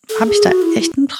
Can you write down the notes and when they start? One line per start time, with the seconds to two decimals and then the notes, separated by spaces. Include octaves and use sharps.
0.09 A4
0.28 G#4
0.45 F#4
0.62 E4